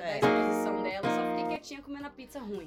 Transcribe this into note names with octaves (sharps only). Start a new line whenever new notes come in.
F#3 A#3 D#4 G#4
F3 A#3 D#4